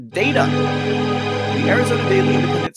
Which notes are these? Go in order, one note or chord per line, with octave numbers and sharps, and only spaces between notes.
G#2 D3 B3 G#4 G5 D#6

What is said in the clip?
data. The Arizona Daily Independent